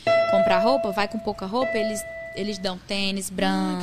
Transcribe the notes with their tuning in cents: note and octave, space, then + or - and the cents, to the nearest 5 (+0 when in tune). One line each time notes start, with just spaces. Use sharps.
E5 +25
E5 +5